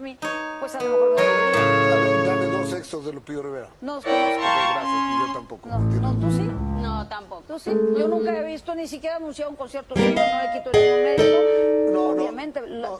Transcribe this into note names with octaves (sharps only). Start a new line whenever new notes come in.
D#4 C#5
B3
F#3 A#4 C#5 D#5
A2 C#3
E4 A#4 C#5 D5 F#5 G5
F5 G5 A5 A#5 C6 C#6
C#4 C6
A1
E3
C#2
G#3 A3
G3 A#3 B3 A#4
D#5 F5
G#4 D5 D#5 F#5
D#4 A4 D5